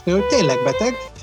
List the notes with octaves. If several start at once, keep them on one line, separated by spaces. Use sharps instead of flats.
B4
C5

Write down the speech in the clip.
nő, hogy tényleg beteg,